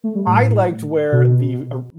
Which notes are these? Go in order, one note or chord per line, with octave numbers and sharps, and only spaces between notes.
A3
G3
A2
B2